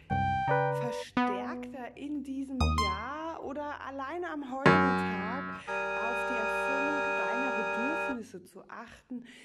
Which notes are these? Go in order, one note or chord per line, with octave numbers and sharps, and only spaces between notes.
C2 F#2 G5
C#3 B4 D5 A#5
B3
D#2 D#6
C6
F#2
G3 A#4 G#5 D#6